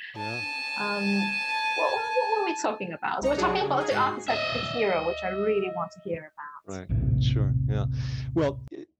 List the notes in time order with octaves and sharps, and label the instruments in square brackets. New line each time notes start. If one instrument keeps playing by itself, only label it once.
[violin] G#5 A5
[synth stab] C2 D#4 A#5 C#7
F#3 D4 F#4 G#4
C#3
D#4 G#4
G#2 F#4 C7
[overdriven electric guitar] D#5 E5
[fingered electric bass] A#1 D#2 A2 C3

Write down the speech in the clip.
Yeah. Um, what, what were we talking about? So we're talking about the archetype of the hero, which I really want to hear about. Right. Sure. Yeah. Well,